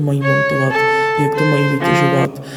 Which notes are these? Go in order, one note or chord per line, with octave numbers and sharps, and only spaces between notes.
C#5
A4
C5
F3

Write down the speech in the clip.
mají montovat, jak to mají vytěžovat,